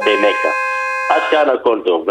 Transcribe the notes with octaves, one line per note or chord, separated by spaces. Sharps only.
C5 G#5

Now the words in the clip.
במכה. עד כאן הכל טוב.